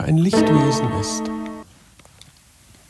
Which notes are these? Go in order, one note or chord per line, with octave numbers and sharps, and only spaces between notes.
A3 D#4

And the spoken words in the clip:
ein Lichtwesen ist.